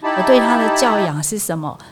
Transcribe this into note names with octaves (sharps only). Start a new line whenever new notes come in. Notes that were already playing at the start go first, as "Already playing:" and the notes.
D#4 E4 G4 A5 B5